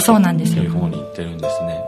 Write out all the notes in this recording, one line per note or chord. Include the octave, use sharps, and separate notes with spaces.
A3
B3
E3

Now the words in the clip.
そうなんですよ。という方に言ってるんですね。